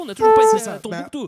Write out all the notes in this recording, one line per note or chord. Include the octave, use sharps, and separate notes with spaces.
A4